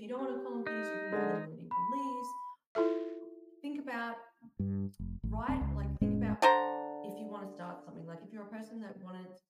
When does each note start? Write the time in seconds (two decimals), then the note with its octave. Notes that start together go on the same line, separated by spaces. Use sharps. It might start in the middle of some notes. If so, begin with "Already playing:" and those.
0.19 G4
0.67 D#4
1.13 D3 G#3
1.71 B5
2.75 E4 F4 A4 E5
4.59 G2
4.99 F1
5.23 A1
5.48 D#1 C4
5.61 C#2
6.01 F1 A2 G#3 C#4
6.42 D3 C5 A#5